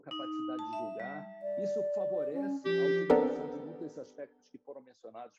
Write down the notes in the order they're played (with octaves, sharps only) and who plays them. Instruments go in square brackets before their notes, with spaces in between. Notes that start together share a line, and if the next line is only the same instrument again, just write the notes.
[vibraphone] D#4
A5
E5
G3
[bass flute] D5
C#4
[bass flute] F3 [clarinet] G4
[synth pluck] B3 C4 D4 A4 A#4